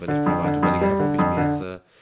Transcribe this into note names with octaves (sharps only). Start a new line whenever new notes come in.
D3
F2
D3
F2
G3
D3
F2
D3